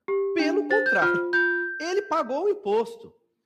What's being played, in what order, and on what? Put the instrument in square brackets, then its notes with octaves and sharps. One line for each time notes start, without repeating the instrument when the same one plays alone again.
[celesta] G4
D4
C5 A6
G6
F4 F6
F4 G6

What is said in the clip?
Pelo contrário, ele pagou o imposto.